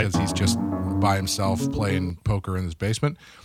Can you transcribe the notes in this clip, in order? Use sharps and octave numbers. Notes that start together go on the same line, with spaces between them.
E2
F#2
A#2
G2
F#2
G2
A#2
C#3
D3
C#3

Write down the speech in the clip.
because he's just by himself playing poker in his basement.